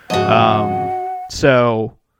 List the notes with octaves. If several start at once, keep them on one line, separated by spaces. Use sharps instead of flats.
F2 G#2 C#3 F#4 D#5 F#5